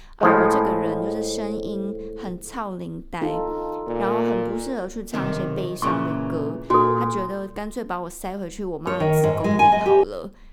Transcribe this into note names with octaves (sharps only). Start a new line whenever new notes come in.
A2 F3 G#3
D#4 F4 A4
A#2
B1 C3 D#3
A#2 C#3 E3 C#6
A#2 F#4 A4
C#5
D#3
G#2
G#3
G#5
D#5
G4